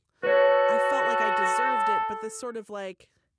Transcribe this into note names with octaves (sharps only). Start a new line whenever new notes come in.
F#4 A4 B4 C#5